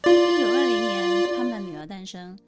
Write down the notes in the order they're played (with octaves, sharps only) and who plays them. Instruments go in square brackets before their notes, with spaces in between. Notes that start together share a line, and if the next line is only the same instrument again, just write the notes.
[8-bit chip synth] F4 D5